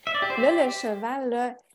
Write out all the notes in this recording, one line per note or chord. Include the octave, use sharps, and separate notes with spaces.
E5
D5
G4
C5
G4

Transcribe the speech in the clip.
Puis là, le cheval, là,